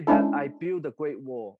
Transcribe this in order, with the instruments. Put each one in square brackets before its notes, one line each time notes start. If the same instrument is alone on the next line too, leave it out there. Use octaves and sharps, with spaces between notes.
[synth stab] G#3 C#4 D4 E4 A4